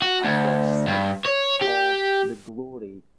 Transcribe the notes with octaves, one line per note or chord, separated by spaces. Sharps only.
F#4
D2
G2
C#5
G4